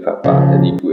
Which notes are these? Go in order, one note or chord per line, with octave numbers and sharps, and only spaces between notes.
C#3 F3 A#3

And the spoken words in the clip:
bapak. Jadi ibu